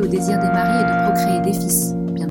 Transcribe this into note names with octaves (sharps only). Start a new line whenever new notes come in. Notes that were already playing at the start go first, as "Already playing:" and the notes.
Already playing: F3 A#3 C#4
F5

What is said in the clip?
au désir des maris et de procréer des fils, bien